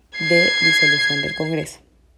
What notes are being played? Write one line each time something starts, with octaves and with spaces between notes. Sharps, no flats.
G#6 C7